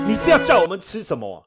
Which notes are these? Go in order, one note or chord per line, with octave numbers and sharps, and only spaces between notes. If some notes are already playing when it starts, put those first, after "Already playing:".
Already playing: E3 C#4
B4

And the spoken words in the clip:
你是要叫我们吃什么？